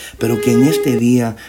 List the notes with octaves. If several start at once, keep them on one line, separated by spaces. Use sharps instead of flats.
G#4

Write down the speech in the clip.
pero que en este día